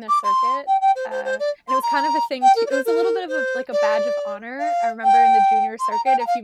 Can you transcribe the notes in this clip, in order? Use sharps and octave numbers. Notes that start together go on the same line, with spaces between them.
D6
C6
G5
G5
C5
C5
C5
D5
C6
A#5
G5
A#4
D5
C5
A#4
C5
D5
F5
G5
C6
A#5
G5
A#5
F5